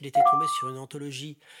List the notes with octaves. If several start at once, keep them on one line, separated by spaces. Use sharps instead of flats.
F5
F#5
D6